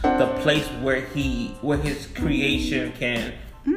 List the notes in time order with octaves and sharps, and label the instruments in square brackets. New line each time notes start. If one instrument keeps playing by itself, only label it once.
[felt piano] C4 D4 F#5
[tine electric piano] B3 D#4